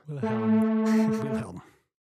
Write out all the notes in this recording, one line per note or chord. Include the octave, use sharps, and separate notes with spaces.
A3